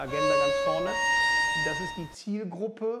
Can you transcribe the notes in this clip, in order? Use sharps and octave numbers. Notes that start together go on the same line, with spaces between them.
C#5
A#5